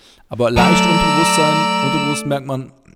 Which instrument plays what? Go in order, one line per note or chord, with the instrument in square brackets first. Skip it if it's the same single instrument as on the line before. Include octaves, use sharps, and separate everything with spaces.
[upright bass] F#3 [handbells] A3 A4 A5 [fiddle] D5 E6 [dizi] A#5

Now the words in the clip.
aber leicht Unterbewusstsein, unterbewusst merkt man,